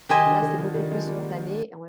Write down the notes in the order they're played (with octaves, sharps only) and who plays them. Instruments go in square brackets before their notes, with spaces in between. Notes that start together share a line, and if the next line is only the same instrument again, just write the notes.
[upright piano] D#3 [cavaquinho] G4 C5 D#5 G#5
[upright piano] D3
D#3
D3 F3
D#3 G3
F3 G#3
G3 A#3